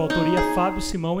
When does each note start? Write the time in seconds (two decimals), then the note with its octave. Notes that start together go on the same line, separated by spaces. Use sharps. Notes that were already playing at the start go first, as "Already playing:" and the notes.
Already playing: C#4
0.10 D#4
0.37 G#4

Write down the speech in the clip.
autoria Fábio Simão